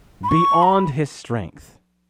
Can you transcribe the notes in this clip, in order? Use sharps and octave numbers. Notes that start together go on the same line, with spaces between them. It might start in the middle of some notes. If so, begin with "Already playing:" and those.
B5
C#6
A#5
B5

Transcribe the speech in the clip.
beyond his strength,